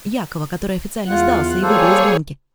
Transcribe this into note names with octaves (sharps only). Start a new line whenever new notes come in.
E2 F4 F#5
G3 A#3 G#4 A4 C5 C#5